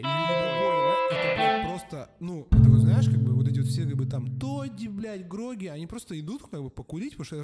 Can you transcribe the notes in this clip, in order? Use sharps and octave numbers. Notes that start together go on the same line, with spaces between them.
E4
C5
E3 D4
A3 G5
A2 C3